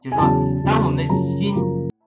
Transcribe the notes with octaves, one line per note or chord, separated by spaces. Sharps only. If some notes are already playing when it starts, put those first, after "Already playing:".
G#5
E2 C#3 F#3 A5
E2 C#3 F#3
F#2 C#3 F3 A#3 A#5
F#2 C#3 F3 A#3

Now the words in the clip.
就是说，当我们的心